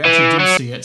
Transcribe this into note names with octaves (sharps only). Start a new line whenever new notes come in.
E3
F#3